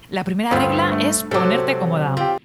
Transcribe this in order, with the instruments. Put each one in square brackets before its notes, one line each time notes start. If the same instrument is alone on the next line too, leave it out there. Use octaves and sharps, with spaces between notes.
[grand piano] D2 C4 F4 [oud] G2 B3
[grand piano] A3
[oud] C3 F#3 [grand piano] A4 D6
[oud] C4 [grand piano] F4 G4